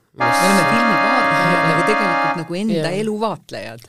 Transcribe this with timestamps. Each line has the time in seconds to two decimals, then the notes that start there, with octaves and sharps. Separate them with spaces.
0.20 C#4 D#4 D5 F5 G#5